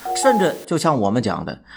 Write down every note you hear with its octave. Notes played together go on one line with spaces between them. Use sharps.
F4 A#4 C#5 F#5
G#5